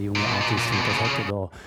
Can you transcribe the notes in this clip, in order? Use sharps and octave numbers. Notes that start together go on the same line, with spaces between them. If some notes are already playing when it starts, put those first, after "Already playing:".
A#2
B2
A#2
A#2
B2
C#3
C#3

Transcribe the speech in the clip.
junge Artist. Und das hat er da